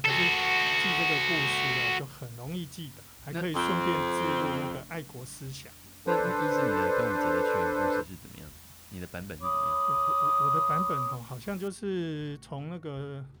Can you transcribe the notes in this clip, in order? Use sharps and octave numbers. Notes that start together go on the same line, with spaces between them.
F#4 A4
F2 C4
D4 A4 B4 C5
C#5 B5 D6 D#6